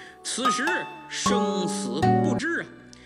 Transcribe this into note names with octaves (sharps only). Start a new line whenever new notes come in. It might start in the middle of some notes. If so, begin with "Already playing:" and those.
D#6
A5
G3 G#4 C#6
A#2 G3 C#4 F#4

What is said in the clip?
此时生死不知啊！